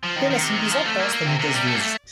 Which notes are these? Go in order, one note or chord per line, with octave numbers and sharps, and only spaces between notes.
F3
D#3
D#3
C3
D#3
F3
A3
A#3
A#3
C3
C3
G3
A3
A#3
A3